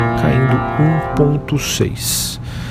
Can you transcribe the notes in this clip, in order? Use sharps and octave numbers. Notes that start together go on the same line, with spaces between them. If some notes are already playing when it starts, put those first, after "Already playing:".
Already playing: A#2 E3 A#3 E4
F3 C4 E4 G4
C3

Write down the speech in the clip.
caindo 1,6.